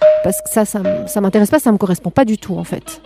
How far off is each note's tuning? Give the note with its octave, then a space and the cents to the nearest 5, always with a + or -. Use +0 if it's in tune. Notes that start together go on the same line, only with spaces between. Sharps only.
D#5 -15
D#5 -35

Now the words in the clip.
Parce que ça, ça, ça m'intéresse pas, ça me correspond pas du tout en fait.